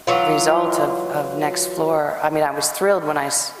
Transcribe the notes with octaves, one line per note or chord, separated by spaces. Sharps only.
E3 F#3 F4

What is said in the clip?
result of, of Next Floor, I mean, I was thrilled when I,